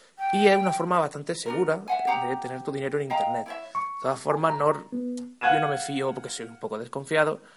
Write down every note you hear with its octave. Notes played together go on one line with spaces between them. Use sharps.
G5
D4 F#4 A#4
E5 F#5 G#5
G4 G#4 F#5 A#5
D#5 F5 G5 A#5
E4 C#5 E5
C#6
G#5
A#5
B3
F5 F#5 F#6 G#6 D#7 E7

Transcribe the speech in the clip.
y es una forma bastante segura de tener tu dinero en Internet. De todas formas, no, yo no me fío, porque soy un poco desconfiado,